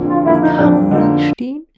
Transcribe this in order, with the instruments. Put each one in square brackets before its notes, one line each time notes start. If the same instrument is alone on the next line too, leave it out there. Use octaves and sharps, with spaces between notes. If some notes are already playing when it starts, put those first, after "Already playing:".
Already playing: [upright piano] F2 D3 F3 A#3
[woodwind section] F4
[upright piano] D3 F3 A#3 [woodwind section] E4
[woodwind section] D#4
D#4
[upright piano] F2 [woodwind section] D4
[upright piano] D3 F3 A#3 [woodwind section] D#4